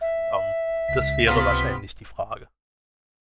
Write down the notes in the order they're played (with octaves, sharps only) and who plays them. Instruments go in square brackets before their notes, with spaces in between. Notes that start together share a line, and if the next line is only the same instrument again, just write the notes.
[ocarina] E5
[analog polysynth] C#2 B6
[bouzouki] C3 B3 F4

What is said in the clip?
Ähm, das wäre wahrscheinlich die Frage.